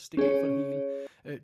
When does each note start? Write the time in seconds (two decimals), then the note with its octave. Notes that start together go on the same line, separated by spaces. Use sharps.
0.17 C#4 G#4 C#5